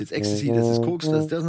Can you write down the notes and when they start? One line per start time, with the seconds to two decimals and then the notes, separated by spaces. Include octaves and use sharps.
0.18 G#2
0.46 A#2
1.03 D#3